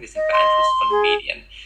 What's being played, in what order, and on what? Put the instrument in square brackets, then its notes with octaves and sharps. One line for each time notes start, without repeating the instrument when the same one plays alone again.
[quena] D#5
[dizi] C6
[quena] G#4